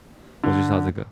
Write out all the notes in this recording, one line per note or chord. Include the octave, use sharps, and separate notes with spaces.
D3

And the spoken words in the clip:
我就是要这个。